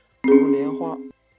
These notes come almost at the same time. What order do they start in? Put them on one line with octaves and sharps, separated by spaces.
C4 G#4 C#4